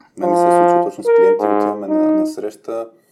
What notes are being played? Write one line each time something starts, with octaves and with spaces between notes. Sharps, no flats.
F3
A#4
G#2
D#4